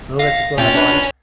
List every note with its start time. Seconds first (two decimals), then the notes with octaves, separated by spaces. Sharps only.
0.19 F5 A#6
0.57 A#2 C#4 G5 A6
0.75 D4 B4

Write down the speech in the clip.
Mä luulen, että se tulee vaan